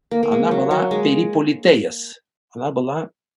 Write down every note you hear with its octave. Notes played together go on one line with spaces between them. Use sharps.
A#3
A#3
G#3
F#3
F#3
G#3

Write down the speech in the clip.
она была периполитеес, она была